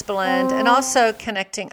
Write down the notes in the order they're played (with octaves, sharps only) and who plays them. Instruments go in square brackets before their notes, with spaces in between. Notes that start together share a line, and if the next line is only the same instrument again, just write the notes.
[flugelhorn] C4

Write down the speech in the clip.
blend, and also connecting